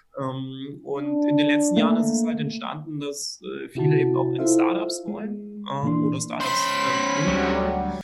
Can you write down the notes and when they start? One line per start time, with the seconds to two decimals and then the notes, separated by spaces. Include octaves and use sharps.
0.94 D4
1.77 A3 A#3
3.75 C3 E4 F#4 A5
4.38 E4 F4 A4 C5 E5 F5
5.08 G#3
5.83 A#2 E3 A#3 D4 C6
6.40 C#4 C5 B5 B6
7.27 D2 F#3 G3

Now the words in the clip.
Ähm, und in den letzten Jahren ist es halt entstanden, dass äh, viele eben auch in Startups wollen ähm, oder Startups ähm, gründen wollen.